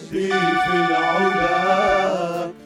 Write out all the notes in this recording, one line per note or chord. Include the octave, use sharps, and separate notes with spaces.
F#5 D6 A6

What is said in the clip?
في العلا